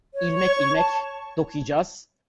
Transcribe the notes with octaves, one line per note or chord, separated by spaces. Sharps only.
C#5
C#6
C#5
A5